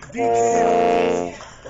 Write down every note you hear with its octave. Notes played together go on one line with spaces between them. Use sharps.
A#2 A#3
F2